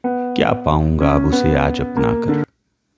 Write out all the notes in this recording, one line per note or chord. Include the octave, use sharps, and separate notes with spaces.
B3
C#4
B3
A#3
D3